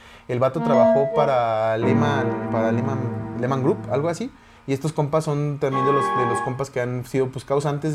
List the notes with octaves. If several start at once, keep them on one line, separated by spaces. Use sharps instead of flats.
A#3
E5
A3 A#4
A2 G3 A#3
G3 A#3 F4 G4 G#5 C#6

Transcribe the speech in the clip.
El vato trabajó para Lehman, para Lehman, Lehman Group, algo así. Y estos compas son también de los, de los compas que han sido pues, causantes